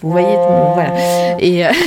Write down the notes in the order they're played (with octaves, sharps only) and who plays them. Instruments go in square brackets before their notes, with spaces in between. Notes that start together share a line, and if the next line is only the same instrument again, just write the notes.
[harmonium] F3